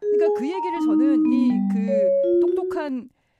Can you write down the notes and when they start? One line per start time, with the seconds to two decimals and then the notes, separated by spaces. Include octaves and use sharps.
0.02 G#4
0.26 G#5
0.54 A#5
0.76 D#4
1.25 B3
1.50 G3
1.88 C#5
2.24 F4
2.48 F#4